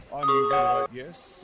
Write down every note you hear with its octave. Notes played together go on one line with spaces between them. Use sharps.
D#6
G#4 C#6
C#5 F#5